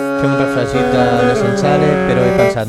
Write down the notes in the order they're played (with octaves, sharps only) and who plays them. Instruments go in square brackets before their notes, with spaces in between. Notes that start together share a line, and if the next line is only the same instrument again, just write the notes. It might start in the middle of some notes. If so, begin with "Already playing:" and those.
Already playing: [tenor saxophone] C#3 [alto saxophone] C#4
[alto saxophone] B3
B3
B3
A3
G3
[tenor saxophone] B2 [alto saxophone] F#3
[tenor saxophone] D3
C#3
G3
[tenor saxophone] G3 [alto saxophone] A3